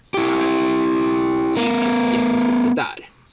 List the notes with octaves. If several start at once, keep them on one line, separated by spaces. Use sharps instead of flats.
E4 G4
A3 B3 A#4